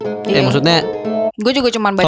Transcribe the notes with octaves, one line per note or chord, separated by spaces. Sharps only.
A4
G#2 G#3 G#4
A3 A4
A#3 A#4
A#4
A4
G#4
A3 A4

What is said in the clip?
eh Iya. maksudnya gue juga cuman baca.